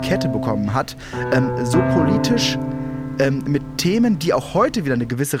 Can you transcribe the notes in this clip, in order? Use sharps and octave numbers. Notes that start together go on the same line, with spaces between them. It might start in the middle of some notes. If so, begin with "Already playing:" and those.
Already playing: C3
B2
B2
C3
C3
D3